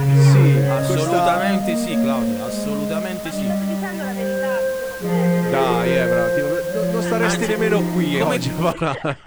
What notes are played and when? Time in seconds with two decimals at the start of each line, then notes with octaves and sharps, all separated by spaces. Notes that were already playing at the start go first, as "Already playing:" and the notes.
Already playing: C#3
0.14 A#4
0.35 C5
0.56 C#5
0.77 C#3 D#5
1.05 F3 F5
1.34 G3 D#5
1.62 A#3 D#5
1.91 C#5
2.18 C5
2.47 G#3 D#5
3.31 G3
4.16 C5
5.01 F3 G#4
5.14 A#4
5.22 C5
5.43 G#4
5.57 G#4
5.65 A#4
5.86 C5
6.69 F3 C#5
6.91 C5
7.12 C#5
7.33 G#4
7.55 G4
7.75 D#4
7.97 C#4
8.18 C#4
8.39 D#4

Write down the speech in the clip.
Vi piace? Sì, Assolutamente sì, Claudia, assolutamente Ma mi sì. state dicendo la verità, ci devo credere. Dai, Evra, ti- no- non staresti Anzi, nemmeno qui come- oggi a parlare.